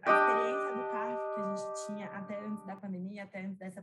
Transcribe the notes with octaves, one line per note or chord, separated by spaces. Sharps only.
D4 G4 D#5 G5